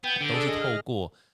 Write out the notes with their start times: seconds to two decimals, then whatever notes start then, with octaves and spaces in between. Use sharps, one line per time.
0.04 B3 G5
0.20 D3 D7
0.33 D4 G#4 A4
0.48 G#4 D#5
0.61 F6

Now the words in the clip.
都是透过